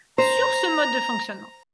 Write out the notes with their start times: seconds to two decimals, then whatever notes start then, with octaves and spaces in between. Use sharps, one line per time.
0.18 C5 A#5